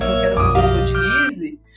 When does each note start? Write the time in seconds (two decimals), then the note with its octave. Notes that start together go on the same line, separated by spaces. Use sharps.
0.01 A#1 A#3 C#5 E5 G#6
0.37 B1 F#2 F3 D6 D#6
0.55 G4 D#5 F5
0.95 D6 F6 G6